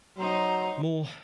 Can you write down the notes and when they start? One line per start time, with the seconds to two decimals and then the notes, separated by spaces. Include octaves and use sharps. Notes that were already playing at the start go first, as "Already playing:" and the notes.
0.18 F#3 D#4 C5 A#5